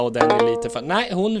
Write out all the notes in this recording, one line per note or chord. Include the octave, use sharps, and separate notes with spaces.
D#3
G#3
A#3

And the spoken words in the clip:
och den är lite för... Nej, hon